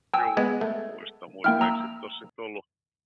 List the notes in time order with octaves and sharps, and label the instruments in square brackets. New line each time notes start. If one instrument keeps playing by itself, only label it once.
[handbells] G5 G#5 E6
[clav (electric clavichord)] G#3 B3
A3
[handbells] A#3 G5 F6 [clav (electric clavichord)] E4
[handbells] A#5 E6